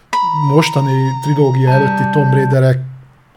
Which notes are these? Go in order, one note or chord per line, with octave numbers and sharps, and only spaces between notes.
A#5 B5
G3 A5 G6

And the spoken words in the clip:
mostani trilógia előtti Tomb Raiderek